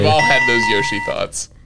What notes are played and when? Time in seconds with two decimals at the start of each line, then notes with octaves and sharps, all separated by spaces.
0.19 A#5 B6
0.41 A#5
0.63 A#5
0.84 A#5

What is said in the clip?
We've all had those Yoshi thoughts.